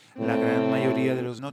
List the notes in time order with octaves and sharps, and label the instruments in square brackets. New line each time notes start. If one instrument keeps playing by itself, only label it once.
[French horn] A2 [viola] C4 A4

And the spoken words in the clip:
la gran mayoría de los ¿no?